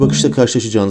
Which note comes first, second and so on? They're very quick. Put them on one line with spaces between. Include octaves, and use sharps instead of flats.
G#3 D3 A3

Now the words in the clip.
bakışla karşılaşacağını